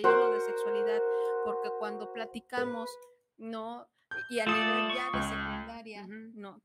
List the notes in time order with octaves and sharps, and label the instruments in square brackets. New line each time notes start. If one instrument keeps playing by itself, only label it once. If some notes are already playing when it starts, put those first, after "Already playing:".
[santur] F#4 A#4 C5
[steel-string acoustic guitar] B4
[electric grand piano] G6
[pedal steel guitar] A3 A4 D5 [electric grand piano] F4 D#6
[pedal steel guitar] C#6
[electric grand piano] C#2